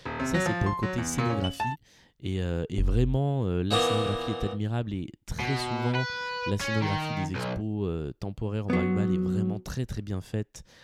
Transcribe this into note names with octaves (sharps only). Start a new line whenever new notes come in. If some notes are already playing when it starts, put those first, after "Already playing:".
D#1
C3
F#3
F3
C6
F#3
E2
A#2
C#4
F#7
A5
F1
A#2 E3 A#3 B3
B2
B4
C#4
D#3
B1
F#3 B3